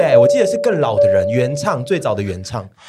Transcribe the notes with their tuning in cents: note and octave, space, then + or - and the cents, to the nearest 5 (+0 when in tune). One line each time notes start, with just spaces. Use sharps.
D5 -35
D5 -30